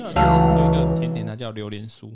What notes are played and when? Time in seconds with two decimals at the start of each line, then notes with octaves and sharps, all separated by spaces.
0.16 C#2 E3 F#3 A3 F5